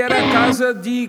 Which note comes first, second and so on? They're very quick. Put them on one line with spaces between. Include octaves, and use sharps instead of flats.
F4 G#4 D#4 C#4 C4